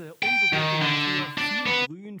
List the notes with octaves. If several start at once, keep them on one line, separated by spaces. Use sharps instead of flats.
G5
D#3
D3
D4
B3